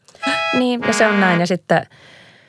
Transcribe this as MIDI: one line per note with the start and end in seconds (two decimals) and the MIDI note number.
0.22 0.58 76
0.22 0.58 80
0.81 1.36 56
0.81 1.36 58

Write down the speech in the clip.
niin, ja se on näin. Ja sitten